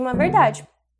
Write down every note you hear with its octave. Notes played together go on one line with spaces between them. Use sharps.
F#3
B3
D3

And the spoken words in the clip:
uma verdade.